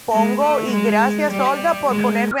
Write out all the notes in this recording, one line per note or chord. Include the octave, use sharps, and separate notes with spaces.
G#3
A3
G#3
G3
G#3